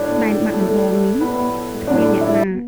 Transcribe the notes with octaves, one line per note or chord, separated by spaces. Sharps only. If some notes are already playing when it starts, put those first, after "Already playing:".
Already playing: A2 D4 D5
A3 A4
B3 B4
A2 F#3 A3 D4 D5
E4 E5